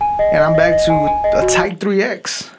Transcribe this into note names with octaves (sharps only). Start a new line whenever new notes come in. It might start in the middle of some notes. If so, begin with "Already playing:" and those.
G#5
D#5
D#5
D#5
D#5
G#5
G#5
D#5
F#4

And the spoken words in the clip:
and I'm back to a tight three X.